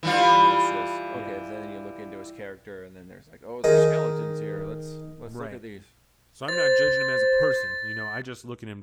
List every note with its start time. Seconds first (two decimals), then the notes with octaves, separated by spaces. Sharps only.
0.03 E3 G3 F4
3.64 D#3 D#4 G#4 A#4
6.48 C5 A6